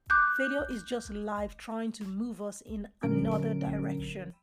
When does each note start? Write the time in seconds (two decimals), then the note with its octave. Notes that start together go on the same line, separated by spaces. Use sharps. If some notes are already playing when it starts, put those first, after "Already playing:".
0.10 D6 F#6 G6
3.03 A#2 D3 F#3 C#4 A#4 D7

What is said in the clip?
Failure is just life trying to move us in another direction.